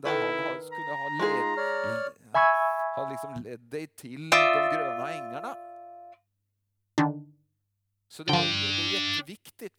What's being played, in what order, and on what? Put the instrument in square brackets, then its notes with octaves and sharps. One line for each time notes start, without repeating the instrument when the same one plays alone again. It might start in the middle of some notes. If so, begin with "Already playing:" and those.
[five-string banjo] D#3 A4 B4 [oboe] E4
[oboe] A#5
[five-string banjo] G#3 G#4 [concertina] D#4 F4
[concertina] C#5 D5 F6
[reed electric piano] E5 G#5 B5 C#6 E6 G#6
[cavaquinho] F4 D5 E5 D#6
[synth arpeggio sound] D3 D#3 D4
[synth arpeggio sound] D3 F3 [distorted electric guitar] D4 G5